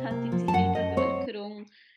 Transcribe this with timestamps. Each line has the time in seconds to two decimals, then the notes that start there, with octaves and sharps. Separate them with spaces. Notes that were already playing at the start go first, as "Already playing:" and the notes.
Already playing: C3
0.11 A#3
0.32 F3
0.48 A5
0.53 F#2 F#5
0.75 F#2 D#5
0.97 C4 C#5